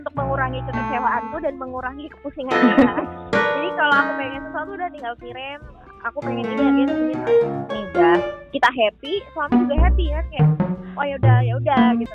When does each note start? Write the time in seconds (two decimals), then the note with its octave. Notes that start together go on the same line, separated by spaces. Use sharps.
0.17 B1
0.73 A3
2.51 F3 B3 A4 D#5
3.33 D4 A#4 B4 C#5
3.92 C#4 D#4
6.22 A#2
6.44 A3
6.57 C#4
6.88 D#4
7.13 B2
7.27 A#4
7.41 C#2
7.70 C#5
7.95 F4
8.15 D5
9.52 B3
9.77 B1
10.39 D#3
10.60 F#3
11.23 A#2
11.77 A#3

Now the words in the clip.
untuk mengurangi kekecewaanku dan mengurangi kepusingan dia. Jadi kalau aku pengen sesuatu udah tinggal kirim aku pengen ini harganya segini transfer ini udah. Kita happy suami juga happy kan kayak oh ya udah ya udah gitu